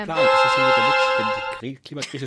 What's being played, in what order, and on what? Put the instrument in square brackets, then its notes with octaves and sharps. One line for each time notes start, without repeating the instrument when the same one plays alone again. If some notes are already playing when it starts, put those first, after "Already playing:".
[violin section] C5 G#5 A5 E6 F6